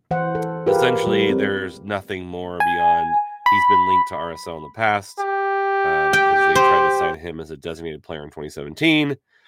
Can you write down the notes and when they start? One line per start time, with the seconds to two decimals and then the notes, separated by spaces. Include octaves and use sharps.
0.11 E3 C5 F#5
0.35 A4
0.66 F4 G4 G#4 A#4 B4 F5
1.07 G3
1.29 C4
2.60 G#5
3.46 B5
5.19 G4
6.13 G5
6.55 C5